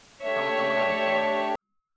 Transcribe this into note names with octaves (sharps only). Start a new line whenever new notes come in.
A3 D4 G4 C#5 E5